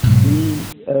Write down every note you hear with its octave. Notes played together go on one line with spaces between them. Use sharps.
G#2 B2 F#3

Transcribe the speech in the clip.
ഈ